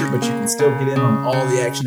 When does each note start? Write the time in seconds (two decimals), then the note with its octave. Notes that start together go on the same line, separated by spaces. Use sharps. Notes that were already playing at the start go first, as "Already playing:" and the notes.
Already playing: C#3
0.22 A#3
0.59 C#3
0.96 C#3
1.32 C#3